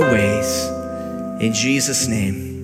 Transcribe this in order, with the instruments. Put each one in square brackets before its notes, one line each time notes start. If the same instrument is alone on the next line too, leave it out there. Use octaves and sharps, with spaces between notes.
[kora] C5 [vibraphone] E5 D#6